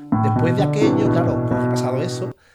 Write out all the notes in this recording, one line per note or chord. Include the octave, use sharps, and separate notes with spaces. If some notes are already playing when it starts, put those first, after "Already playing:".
Already playing: D3
A2
B2
D3
A2 C3 E3 B3 D4
B2
B2
B2